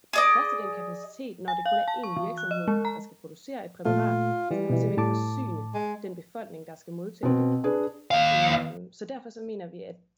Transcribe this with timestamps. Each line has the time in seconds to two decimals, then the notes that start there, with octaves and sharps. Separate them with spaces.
0.13 G#4 D5 D#5
1.48 G#5
1.66 F5
1.88 A5
2.04 C#6
2.16 E3
2.38 F#6
2.51 D#5
2.68 G#3
2.85 A#5
3.85 A#2 A3 F4
4.51 E3 G3
4.70 B2 E3
4.97 A2 A5 D6
5.74 G#3
7.23 B2 C4
7.64 D4 G#4 B4
8.11 D#2 F5